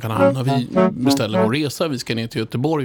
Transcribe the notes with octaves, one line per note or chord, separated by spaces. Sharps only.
F#3 C#4
C#3
F#3 A3
C#3
F#3 A3